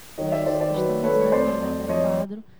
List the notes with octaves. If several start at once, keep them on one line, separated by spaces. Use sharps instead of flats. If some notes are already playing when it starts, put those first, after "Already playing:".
D#3 C#5 D#5
D5 E5
D#3 C5 D5
C5 D5
F#3 B4 C#5
A3 B4 C#5
C#5
F2 C5 D5
F2
F3 C#5 D#5